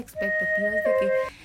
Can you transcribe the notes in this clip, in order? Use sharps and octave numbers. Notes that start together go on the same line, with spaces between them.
D#5
C5